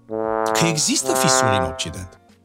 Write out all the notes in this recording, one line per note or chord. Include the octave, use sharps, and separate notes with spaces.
A2
C3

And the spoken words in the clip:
Că există fisuri în Occident.